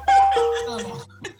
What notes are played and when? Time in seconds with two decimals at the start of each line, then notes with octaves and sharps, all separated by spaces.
0.08 G5
0.36 A#4